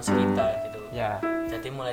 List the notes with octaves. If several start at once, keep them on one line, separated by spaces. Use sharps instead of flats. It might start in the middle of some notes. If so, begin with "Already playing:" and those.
G2 F#3 B3
E5
E4